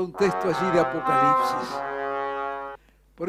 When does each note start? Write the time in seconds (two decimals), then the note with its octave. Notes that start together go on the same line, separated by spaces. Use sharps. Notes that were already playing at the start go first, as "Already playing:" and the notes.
0.15 F#2
0.49 C3
1.03 C4
1.38 B2
1.70 C#3